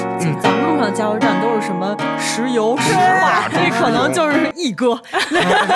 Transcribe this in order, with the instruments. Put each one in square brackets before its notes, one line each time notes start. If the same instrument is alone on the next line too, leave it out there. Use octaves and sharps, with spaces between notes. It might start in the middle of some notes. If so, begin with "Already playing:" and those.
Already playing: [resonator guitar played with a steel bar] A#2 F#3 C#4 F#4 A#4
A#2 F#3 C#4 F#4 A#4
D#3 A#3 C#4
D#3 A#3 C#4
C3 F#3 A#3
C3 F#3 A#3
A#2 F3 C4 D#4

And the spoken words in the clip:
就咱们路上加油站都是什么石油、石化这可能就是一哥。